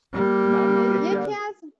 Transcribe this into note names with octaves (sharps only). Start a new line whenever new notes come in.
G3 A#3